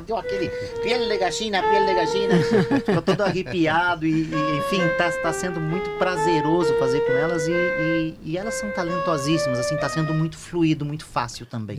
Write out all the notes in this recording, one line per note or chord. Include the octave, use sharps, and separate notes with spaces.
B4
A#4
A4
A#4
C#5
C5
G4
G#4
A4
A#4
B4
C5
C5
C#5
D5
D#5